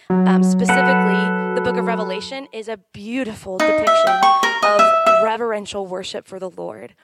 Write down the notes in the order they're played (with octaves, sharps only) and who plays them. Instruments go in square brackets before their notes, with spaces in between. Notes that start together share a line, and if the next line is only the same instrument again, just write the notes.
[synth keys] F#3
[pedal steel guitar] A4 B4 F#5
[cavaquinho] D#4
E5
G5
C#6
A#4
D#5
E5
E5